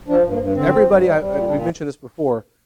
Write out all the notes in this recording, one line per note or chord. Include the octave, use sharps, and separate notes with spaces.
F3 D4
G2
A#3
G2
D3 C4
F3
G2
G3
G3
A#2
A#2 D4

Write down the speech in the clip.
everybody, I, we've mentioned this before,